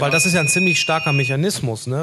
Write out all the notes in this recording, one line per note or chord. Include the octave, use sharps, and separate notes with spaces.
D#7
D#7
F7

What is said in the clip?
weil das ist ja ein ziemlich starker Mechanismus, ne?